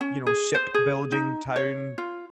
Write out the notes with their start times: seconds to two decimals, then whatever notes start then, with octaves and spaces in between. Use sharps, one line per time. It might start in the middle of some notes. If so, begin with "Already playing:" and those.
0.01 C#4
0.27 G#4
0.55 C5
0.74 G#4
1.12 D#4
1.56 C#5
1.98 F4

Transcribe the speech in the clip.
you know, shipbuilding town,